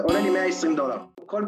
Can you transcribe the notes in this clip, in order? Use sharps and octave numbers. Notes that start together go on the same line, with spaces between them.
F#3 C4 D4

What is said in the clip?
עולה לי 120 דולר. כל